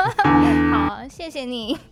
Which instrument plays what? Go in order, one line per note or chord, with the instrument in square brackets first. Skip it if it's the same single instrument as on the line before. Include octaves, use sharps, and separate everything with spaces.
[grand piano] E2 D3 G#5